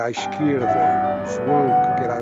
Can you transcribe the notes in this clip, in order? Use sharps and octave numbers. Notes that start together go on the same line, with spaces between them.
G2 G5
A1
A1 F#5
E5
F#5
G2
E2 D5
A3 B4
D3 F#5
E2 F#5
A1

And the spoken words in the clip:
à esquerda, os woke, quer à